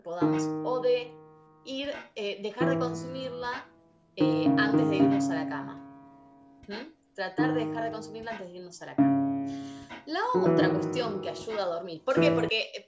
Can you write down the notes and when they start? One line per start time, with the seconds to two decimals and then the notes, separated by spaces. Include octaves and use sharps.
0.22 D#3
2.61 E3
4.20 D#3
4.46 C#3
4.74 D#3
5.00 C#3
7.38 D#3
8.98 C#3
10.34 F#3
10.46 E3
10.58 D#3
12.17 E3